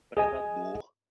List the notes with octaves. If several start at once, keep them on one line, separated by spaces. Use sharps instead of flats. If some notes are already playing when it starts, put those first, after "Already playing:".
G#4 D#5 G#5